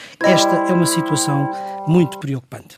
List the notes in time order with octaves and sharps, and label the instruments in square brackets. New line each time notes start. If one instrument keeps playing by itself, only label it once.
[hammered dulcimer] G3 C5 [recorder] E4 [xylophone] D#5 G#6